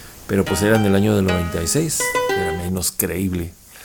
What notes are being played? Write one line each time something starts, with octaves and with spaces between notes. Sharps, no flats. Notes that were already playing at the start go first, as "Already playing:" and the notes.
D#3
G5
G#3
B4
B4
G4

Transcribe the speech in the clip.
pero pues era en el año del 96, era menos creíble